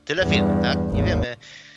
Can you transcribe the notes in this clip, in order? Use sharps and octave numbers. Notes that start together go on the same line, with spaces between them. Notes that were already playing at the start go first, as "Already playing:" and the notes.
E2 G2
G#1 D#2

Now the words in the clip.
Tyle wiemy, tak? Nie wiemy